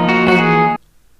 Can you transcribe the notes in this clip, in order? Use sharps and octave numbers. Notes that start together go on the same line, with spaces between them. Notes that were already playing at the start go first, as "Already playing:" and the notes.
Already playing: F3 A#3 D#4
F#4
F#4
G#4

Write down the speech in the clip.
ähm,